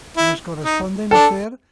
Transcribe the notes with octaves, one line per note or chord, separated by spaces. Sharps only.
E4
D#4
D4 A4